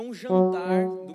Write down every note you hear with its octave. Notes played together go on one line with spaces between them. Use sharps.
F#3
F#3